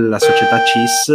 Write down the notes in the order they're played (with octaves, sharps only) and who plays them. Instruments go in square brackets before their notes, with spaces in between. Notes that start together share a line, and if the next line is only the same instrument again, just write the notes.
[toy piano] A#4 [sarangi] G5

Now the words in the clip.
la società CIS,